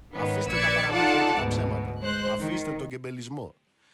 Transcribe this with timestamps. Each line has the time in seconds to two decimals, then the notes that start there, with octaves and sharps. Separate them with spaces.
0.15 G#2 D#3 B3 C#4 B4
0.49 A#1 B4 D5 E6 G#6 C#7
0.91 D#4 F4 A4 D5 F#5 A5
1.38 D2 G#2 B2
2.03 G#3 C5 F#6
2.39 D#3